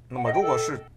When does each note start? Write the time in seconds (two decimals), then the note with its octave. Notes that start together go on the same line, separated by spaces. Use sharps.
0.16 F#5
0.24 D#5
0.32 G5
0.41 A4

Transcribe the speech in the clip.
那么，如果是